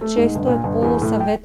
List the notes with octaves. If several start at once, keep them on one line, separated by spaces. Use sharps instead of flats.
A3
G#2
G1
A#2
G1
E2
A2
G5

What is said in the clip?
често е по съвет